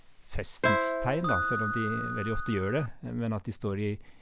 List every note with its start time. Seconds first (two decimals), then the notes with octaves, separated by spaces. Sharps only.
0.64 E4 C5
1.24 D#6 F#6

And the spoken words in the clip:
festens tegn, da, selv om de veldig ofte gjør det, men at de står i,